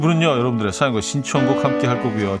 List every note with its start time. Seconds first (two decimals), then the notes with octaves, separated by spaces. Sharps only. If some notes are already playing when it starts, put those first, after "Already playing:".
Already playing: A3 C#4
1.36 B3 D4
1.65 B3 D4
1.95 G#3 B3